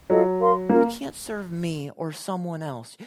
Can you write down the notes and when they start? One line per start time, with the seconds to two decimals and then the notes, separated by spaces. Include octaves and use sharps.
0.10 F#3 F4 A4 D#5
0.39 A#4 F5 C6
0.69 A#3 C#4 F4 A#4